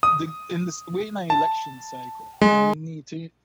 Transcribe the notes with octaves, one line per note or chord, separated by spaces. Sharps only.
D#6
A5
G#3